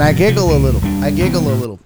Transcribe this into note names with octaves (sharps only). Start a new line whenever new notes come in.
E1 G2 F#3
C3 F3
C#2 A#2 E3
D#1 G3 D4
C2 E3 B3 C4
A2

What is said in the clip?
I giggle a little. I giggle a little.